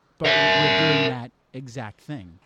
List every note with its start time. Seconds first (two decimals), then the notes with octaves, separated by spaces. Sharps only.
0.25 A#4 E5